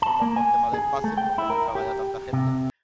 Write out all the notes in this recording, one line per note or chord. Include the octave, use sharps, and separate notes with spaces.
A5
A#3
G#5
G#4
A3
G5
E4
A#4
G4
C3